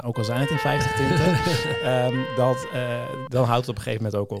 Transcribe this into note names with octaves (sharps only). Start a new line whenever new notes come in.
C5
C5
A#4
A4
A4
A#4
A#4
A#4
C5
A#4
C5